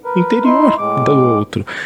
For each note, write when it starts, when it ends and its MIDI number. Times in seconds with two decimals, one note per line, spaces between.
0.05 0.44 70
0.05 0.44 71
0.44 0.75 63
0.44 0.75 64
0.44 0.75 84
0.78 1.39 45
0.78 1.39 56
0.78 1.39 86